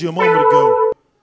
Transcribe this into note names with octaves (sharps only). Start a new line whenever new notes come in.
A4 B4